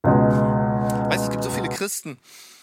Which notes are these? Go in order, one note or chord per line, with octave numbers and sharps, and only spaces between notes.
C#2 B2 G#3